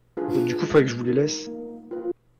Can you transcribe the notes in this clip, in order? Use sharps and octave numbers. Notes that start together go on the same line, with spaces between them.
D4 F4 G#4 B4
G#3
D#4 A#4
A#3
F4 B4